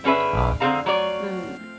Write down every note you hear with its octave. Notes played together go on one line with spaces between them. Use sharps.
D3 C#4 G#4 B4 E5
D3 C4 G#4 A4 F5 A#5
F#3 C#5 D5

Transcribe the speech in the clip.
啊，嗯，